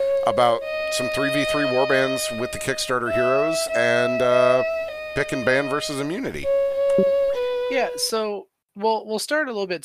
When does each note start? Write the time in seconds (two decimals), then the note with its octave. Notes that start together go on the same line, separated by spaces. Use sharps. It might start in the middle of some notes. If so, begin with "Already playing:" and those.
Already playing: C#5
0.64 D#5
3.08 E5
3.69 E5
4.31 E5
4.92 D#5
6.44 C#5
6.74 C#5
7.35 B4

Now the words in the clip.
about some 3v3 warbands with the Kickstarter heroes and uh, pick and ban versus immunity. Yeah, so we'll we'll start a little bit.